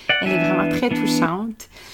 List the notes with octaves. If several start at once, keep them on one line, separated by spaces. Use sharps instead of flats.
D5 F#5
E3 B3 D4 E5 G#5
E3 B3 D4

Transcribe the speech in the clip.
elle est vraiment très touchante.